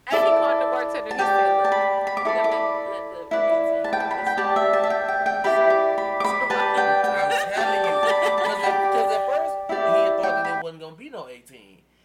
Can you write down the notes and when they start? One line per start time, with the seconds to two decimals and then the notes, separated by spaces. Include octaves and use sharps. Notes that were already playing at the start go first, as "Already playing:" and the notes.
0.12 E4 A4 D5
1.11 A5
1.19 G4 D5 G5
1.65 A5
1.72 B5
2.07 B5
2.17 D6
2.25 E4 A4 D5 B5
2.44 D6
2.51 B5
3.31 E4 B4 D5
3.84 A5
3.93 G5
4.00 A5
4.11 B5
4.26 G5
4.37 G4 D5 A5
4.56 E5
4.73 A5
4.84 E5
4.90 G5
5.08 G5
5.26 G5
5.44 E4 G4 D5 B5
5.70 D6
5.98 B5
6.20 D6
6.25 B5
6.50 G4 B4 D5 A5
6.77 G5
7.04 G5
7.57 G4 D5 A5
7.84 D6
8.03 A5
8.10 B5
8.28 D6
8.38 A5
8.46 B5
8.63 G4 D5 G5
9.69 E4 G4 D5 E5
10.23 G5
10.45 B5